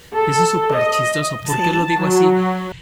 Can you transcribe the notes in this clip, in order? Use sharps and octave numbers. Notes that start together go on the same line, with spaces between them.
A4
D#5
A5
F#3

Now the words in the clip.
Eso es súper chistoso. ¿Por sí. qué lo digo así?